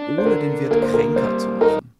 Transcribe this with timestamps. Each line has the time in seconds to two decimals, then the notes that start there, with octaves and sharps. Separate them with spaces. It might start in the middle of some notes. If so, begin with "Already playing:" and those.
Already playing: D4
0.18 C5
0.26 D3 A#4
0.71 A#3 A#4
0.82 C5
0.94 A#4
1.16 G3 C5
1.61 D#4 A#4